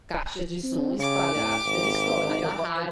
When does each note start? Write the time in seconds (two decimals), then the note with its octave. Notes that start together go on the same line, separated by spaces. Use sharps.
0.63 C4
0.98 C#3 G4 D6
1.35 A2
1.65 G#1